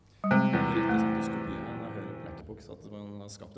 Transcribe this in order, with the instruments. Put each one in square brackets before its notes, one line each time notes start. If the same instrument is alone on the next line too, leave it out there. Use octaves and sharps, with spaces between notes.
[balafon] G3
[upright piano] C3 [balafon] G#3
[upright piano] E2
E3
[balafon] A3